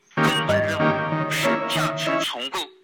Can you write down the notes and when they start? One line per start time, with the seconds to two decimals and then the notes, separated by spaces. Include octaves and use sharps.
0.17 D#3 A#3 C#4 G4
0.48 G2 D#5
0.79 D#3 A#3 C#4 G4
1.12 D#3 D#5
1.20 C#5
1.28 D#5
1.43 A#3 C#4 E4 C#5
1.75 D#3 E5
2.07 C#4 E4 D#5